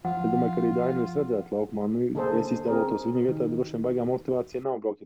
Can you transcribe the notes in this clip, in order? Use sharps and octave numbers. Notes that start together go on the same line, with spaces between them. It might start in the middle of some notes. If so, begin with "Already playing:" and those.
F3 F4 F#5
D3 A#3 G#4 A4 C5
C4 G#4 A#4
D#3